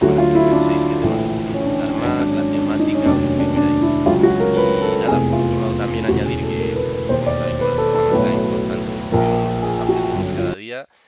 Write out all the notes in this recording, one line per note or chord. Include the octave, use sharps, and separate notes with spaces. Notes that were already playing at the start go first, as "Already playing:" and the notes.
D2 D3 F#3 F#4
F4
E4
D4
A#1 A2 E3
C#4
D4
G#1 G#2 D#3 F#3 D4
D4
C#4
D4
D#4
C#4
F1 D#2 D#3 F#3 D4
C#4
D4
D4
E4
C#2 C#3 F#3 F4
F#4
A#4
B4
A4
F1 E2 C3 G#4
F4
E1 D2 C#3 E3 F#4
G#4
A4
A#4
B4
B4
E1 D#2 D#3 C5
D5
C5
B4
A4
A4
B1 A2 F#3 B4
A#1 A#2 F3 A#4
G#4
F#4
G1 F#2 D3 F#3
F4